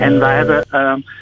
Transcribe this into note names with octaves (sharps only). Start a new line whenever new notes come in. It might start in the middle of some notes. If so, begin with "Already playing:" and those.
Already playing: B2 A3 B4 D5